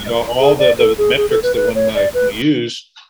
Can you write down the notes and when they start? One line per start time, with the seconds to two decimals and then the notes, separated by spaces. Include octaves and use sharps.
0.40 G#4
0.59 D5
0.78 A4
0.98 G#4
1.17 G#4
1.30 A4
1.43 B4
1.56 B4
1.75 C#5
1.95 D5
2.14 B4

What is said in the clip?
All the, the, the, metrics that one might use